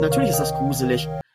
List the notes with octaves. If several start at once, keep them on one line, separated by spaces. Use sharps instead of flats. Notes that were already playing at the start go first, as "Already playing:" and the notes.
Already playing: C2 C3 D#3 A#4 C#5
C#5 F5
D#5 G5